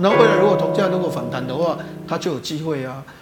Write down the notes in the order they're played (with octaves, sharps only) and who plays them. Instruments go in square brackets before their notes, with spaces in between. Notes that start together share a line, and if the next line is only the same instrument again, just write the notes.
[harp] D#3 F#3 F4 G#4 B4 C#5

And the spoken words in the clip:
那未来如果铜价如果反弹的话，它就有机会啊。